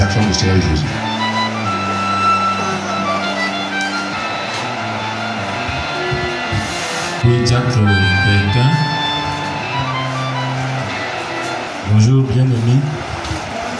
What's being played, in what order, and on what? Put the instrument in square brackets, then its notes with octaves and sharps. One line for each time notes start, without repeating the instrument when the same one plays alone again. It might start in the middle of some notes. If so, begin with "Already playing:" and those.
Already playing: [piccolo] G5
[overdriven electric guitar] G2
G2
A2
B2
A2
[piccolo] A5
B5
B5
D6
[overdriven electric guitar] G2 [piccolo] E6
[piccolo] E6
D6
F5
E5
F5
G5
F6
[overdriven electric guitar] A2 [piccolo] E6
[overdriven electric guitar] G2
A2
B2
[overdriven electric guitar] A2 [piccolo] F5
[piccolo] A5
F5
[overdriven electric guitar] G2 [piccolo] F5
[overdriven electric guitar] B2
C3
E3
D3
B3
B3
B3
A3
F3
E3
F3
F3
E3
[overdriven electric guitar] D3 [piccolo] G5
[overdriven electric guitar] D3
C3
D3
[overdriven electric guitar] D3 [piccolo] A5
[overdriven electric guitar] G2
A2
B2
[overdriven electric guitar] C3 [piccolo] B5
[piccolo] D6
C6
D6
B5
G5
E5
[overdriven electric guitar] G2
A2
[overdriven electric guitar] B2 [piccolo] E5
[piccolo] F5
E5
F5